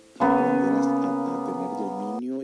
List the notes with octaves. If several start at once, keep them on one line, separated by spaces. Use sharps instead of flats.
C#3 A#3 B3